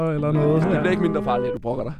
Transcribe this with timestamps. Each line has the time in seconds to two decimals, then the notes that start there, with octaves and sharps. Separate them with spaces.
0.18 D#1 B1
0.35 G3 E4 D#5
0.62 C#2 G2 A#3
0.82 G#3
0.96 G4
1.25 B4